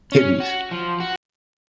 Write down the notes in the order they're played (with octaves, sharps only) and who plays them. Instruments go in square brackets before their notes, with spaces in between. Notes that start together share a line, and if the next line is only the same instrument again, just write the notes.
[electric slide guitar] C#4
F#4
F3
F#4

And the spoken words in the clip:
hippies.